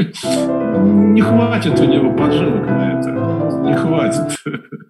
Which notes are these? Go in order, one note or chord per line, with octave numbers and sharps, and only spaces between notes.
C2 C3 E3 E5
D5
C5
B4
G1 G2 E3 B4
A4
A1 A2 E3
E1 D2 C3 E3
E1 E2 D3 A4
C2 C3 E3 B4
A1 A2 E3 C5
D5
C2 C3 E3 F#5
E5
D3 E5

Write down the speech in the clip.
не хватит у него поджилок на это. Ну, не хватит.